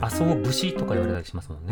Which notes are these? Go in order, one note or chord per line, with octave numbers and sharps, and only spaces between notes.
C4 D#4
G4 C5
C4
G4 C5
G3 C4
A#3 F4 C5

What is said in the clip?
麻生節とか言われたりしますもんね。